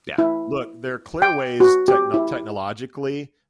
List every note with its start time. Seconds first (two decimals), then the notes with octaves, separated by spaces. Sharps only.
0.18 E4
1.22 G5
1.60 F#4
1.88 G4
2.14 E4